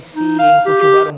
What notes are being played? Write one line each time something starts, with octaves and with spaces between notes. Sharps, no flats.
D#4
F5
G4
G4